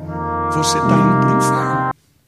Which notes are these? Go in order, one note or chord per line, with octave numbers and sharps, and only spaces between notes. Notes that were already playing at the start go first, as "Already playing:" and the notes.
Already playing: F2 D#3 D#4
A#3
C3 G3 D#4
C4